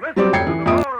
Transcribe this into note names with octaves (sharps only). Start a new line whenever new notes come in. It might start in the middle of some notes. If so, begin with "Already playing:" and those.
F#3 G3 C4 G4 D5 D6
F1 C#5 G5 G#6 C7 C#7
E3
F2 A#3 F4 E5 D#6 D7